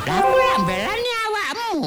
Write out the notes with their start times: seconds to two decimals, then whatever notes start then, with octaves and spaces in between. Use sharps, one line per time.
0.10 F#4
0.17 G4
0.24 C5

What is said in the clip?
lah aku lak belani awakmu.